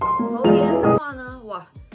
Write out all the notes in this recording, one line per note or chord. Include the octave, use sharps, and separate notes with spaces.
C6
A#3
E2 G#3 F4 F7
E4 G#4 B4
C2 A2 G#3 G#4 D#5 D#6